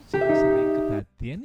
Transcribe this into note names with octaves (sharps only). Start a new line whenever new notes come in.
G4
E5
D#4